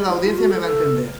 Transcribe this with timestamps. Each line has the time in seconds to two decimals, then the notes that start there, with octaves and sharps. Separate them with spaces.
0.08 E4
0.26 F4
0.38 F#4
0.51 A4
0.63 A4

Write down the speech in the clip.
la audiencia me va a entender.